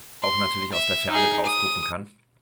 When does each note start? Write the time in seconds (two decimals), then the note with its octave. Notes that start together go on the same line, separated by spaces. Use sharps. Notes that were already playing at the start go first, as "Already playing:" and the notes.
0.22 C6
0.73 E5
1.10 D#4 G#4
1.46 D#6